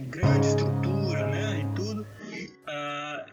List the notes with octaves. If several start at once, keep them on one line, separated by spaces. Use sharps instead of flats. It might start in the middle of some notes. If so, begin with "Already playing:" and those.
G#2 C#3 D#5